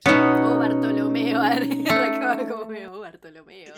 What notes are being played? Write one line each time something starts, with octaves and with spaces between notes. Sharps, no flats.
B2 B3 C#4 D#4
A3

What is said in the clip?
Sí. Oh, Bartolomeo, arrancaba como oh, Bartolomeo.